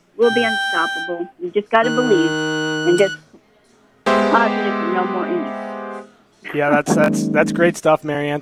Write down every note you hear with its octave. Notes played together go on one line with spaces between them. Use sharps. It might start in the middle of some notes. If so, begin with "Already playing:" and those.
G5
D#3 F#6
G#3 B3 G4 C5 E5
D#3 F#3 G#3 A#3 C#4 D#4